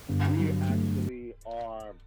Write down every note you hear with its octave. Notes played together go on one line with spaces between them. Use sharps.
G1
F#3
A3